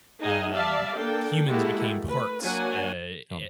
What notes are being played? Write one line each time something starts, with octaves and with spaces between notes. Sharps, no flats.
D#4 G#4 D#5 G#5
G3 D5 E5 F5 A5
A#3 D4 A4 G5
G#3 A#3 E4 F#4 G4 A4
A3 B4
F#3 A#3 D4 F#5 G#5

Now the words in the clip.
um, humans became parts uh, Oh.